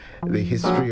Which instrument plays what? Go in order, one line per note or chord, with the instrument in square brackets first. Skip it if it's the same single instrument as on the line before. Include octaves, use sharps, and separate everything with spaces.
[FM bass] F3
[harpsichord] A#1 F#3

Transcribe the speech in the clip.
the history